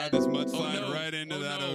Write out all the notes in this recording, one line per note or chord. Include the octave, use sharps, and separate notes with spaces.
G3 B3 C4 E4 F#4 C5